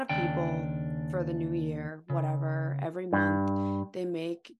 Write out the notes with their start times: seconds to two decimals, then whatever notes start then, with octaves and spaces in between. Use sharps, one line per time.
0.09 D#2 C#3 D4 G5
2.10 C#3
3.13 G2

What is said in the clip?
of people for the new year, whatever, every month, they make